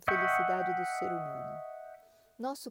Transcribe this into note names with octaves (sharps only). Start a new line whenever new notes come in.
D#5 E5 F#5 G5 C#6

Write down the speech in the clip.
felicidade do ser humano. Nosso